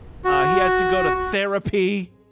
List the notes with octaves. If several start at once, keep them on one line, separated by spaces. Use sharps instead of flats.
F#4